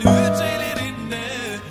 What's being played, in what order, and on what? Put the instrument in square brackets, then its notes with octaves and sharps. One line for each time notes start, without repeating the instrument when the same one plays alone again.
[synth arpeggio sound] G#2 G3 B3 [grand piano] B4 D#5 E5